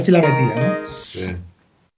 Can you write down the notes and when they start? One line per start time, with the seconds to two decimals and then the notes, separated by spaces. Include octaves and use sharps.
0.23 D#3 A#4
0.57 G#3 D#4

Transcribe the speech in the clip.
si la metía, ¿no? Sí.